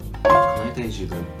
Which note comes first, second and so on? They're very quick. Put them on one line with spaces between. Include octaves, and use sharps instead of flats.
C#5 C6 F5